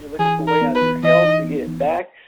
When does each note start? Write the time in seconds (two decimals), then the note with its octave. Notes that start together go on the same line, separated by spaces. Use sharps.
0.19 E3 G#4
0.40 D#4
0.48 A#4
0.61 B3
0.75 B4
0.82 E3
1.03 E3 D#5
1.25 D#4
1.45 B3
1.67 E3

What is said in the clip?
You're looking for a way out of your health to get it back.